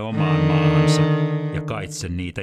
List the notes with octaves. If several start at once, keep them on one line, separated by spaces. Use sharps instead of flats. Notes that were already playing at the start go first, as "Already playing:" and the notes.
D3 D#3